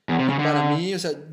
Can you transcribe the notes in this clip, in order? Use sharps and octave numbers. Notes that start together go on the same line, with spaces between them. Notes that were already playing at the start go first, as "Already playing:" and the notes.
E2
C3
C#3
D3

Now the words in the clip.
Y para mí, o sea,